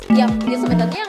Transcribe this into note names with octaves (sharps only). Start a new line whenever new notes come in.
A3
B3
F3